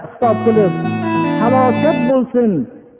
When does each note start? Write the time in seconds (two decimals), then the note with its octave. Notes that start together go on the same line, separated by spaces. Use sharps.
0.22 A2 F#4
0.53 E3 B3
0.83 A2 F#4
1.03 E4
1.14 E3 B3
1.24 D4
1.45 A2
1.75 E3 A3 F#4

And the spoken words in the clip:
xitob qilib halokat bo'lsin